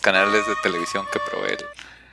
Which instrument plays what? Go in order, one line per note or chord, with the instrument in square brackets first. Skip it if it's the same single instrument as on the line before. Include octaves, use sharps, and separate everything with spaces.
[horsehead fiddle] D#5 [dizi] C#6
[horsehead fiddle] D5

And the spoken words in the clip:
canales de televisión que provee el,